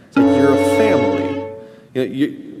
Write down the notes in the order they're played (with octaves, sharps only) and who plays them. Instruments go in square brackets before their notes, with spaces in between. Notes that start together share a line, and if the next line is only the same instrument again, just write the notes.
[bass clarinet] G2 [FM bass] C#4 [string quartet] A4 C#5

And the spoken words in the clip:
It's like you're a family. You know, you,